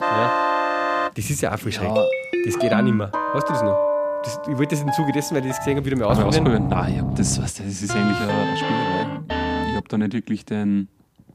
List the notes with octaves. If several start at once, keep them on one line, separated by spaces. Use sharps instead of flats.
D4 F4 C5 D#5 A5
C5
C#7
F4
E5
G#3
D#4 B4 D5 C6
D4
G#5
E5 A5
G1 C2
B2 F4
D#3 C4 A4 C5
C#4 D4 C5
D#2 D3 C4 A4 D#5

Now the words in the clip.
Ja. Das ist ja auch voll Ja. schräg. Das geht auch nicht mehr. Hast du das noch? Das, ich wollte das im Zuge dessen, weil ich das gesehen habe, wieder mal Mal ausprobieren. ausprobieren. Nein, ich habe das, weißt du, das ist eigentlich eine, eine Spielerei. Ich habe da nicht wirklich den,